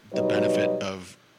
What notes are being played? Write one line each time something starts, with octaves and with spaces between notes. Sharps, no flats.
B2 F#3 G3 D#4 B4 D#5